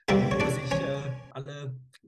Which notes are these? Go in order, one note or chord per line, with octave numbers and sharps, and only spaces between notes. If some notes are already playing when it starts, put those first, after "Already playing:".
E2 C3 D#3 G3 A#3 E4 E5
C#5
D4 D5
C#4 C#5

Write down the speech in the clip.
wo okay. sich äh, alle